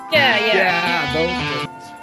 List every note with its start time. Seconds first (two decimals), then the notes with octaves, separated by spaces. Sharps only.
0.16 A#2
0.32 A#3
0.70 G4
0.87 B3
1.39 D3